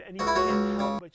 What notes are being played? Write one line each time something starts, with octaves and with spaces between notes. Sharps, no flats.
C#2 F#4
E4
F#3 F#4
C#2
C#3